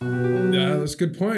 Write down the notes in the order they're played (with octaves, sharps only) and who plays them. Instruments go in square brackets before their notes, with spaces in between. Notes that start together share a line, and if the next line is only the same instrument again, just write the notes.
[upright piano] B2 [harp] F#4
[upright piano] B3 [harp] G4
[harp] G4
[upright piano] F#3 [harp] F#4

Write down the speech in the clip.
Yeah, that's a good point.